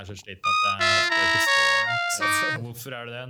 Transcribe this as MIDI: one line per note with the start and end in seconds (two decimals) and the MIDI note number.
0.44 0.72 87
0.80 1.10 65
0.80 1.02 76
1.10 1.42 64
1.10 1.90 82
1.46 1.81 73
1.87 2.15 77
2.21 2.54 63
2.21 2.46 86